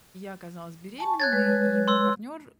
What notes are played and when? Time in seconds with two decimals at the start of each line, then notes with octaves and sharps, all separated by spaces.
0.98 G#5 A5 C#6
1.20 C#5 F#6 G#6 A6
1.33 G#3 B4 C#5
1.88 C6 E6